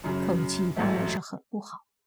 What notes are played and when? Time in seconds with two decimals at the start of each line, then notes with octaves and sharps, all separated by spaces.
0.04 F#2 C#3 F#3
0.77 A1 G#2 F#3 A3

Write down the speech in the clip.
口气当然是很不好，